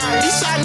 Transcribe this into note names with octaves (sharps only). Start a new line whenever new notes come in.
F#5